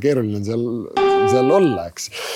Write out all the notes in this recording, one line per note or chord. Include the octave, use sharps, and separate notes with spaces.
G4